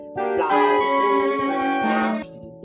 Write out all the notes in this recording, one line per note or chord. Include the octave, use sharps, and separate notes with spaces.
A#3 D4 G4
D4 G#4 G5 B5
C#4 C#6
E3 F#4 G5
A3 D#4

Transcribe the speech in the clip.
老屋拉皮。